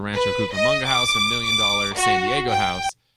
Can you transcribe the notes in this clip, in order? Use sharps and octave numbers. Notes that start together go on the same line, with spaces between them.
B4
D#5
D6
D6
F#4
G5